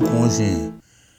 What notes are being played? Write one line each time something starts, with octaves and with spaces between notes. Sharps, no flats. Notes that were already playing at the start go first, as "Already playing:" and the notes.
E3 A3 E4